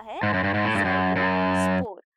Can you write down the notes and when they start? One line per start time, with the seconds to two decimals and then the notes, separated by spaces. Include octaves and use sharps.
0.23 G#2
0.34 F#2
0.44 G2
0.54 G#2
0.64 A2
0.74 G2
0.85 F#2
1.16 F#2